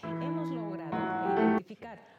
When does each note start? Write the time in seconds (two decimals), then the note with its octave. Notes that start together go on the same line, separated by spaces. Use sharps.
0.03 E3 E4
0.92 F#3 F#4
1.25 G4
1.36 A3 A4